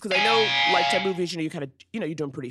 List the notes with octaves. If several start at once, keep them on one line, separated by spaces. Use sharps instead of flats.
F5 G#5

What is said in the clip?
Because I know Lifetime movies, you know, you kind of, you know, you're doing pretty